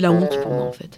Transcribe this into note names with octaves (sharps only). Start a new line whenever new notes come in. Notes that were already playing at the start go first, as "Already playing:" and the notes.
A2
D3
C#3
A2
B2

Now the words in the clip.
la honte pour moi en fait.